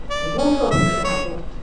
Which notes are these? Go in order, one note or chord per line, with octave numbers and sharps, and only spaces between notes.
D5
C#4
E5
C#5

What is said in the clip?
你不用特殊吃太多，